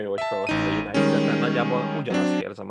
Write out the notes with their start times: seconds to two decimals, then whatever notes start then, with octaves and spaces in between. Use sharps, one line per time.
0.18 E5 A5
0.47 A1 D#4 D#7
0.94 D#3 G3 G#3 C#4
2.10 F#3 C4 D4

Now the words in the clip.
jó, hogy felhoztad a United-et, mert nagyjából ugyanazt érzem